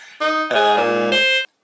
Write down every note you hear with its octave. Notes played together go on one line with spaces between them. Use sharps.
D#4
G#4
A#2
C5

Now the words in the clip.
Ähm,